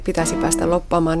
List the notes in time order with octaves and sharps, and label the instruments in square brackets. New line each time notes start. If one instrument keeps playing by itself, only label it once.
[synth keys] G3 A#3 E4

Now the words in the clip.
pitäisi päästä loppaamaan